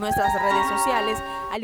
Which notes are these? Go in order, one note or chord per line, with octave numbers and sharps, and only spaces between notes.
G5
G#5
A#5
B5
C#4 G4 A#5 C#6
A#5 C#6